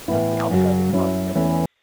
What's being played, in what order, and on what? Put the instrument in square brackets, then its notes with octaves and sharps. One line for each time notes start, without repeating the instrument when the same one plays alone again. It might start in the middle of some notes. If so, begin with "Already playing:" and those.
[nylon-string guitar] A2 E3 B3 E4
F#2 C#3 F#3
F#2 F#3 C#4 E4
E2 E3 A3 C#4